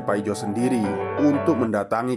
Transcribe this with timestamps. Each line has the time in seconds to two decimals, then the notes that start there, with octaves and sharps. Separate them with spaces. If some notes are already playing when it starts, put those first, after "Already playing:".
Already playing: B2 A4 C#5
0.08 A3
0.33 B2
0.59 F#3
0.83 G2 G4 B4
1.00 A4 C#5
1.09 A3
1.17 B4 D5
1.33 G2 C#5 E5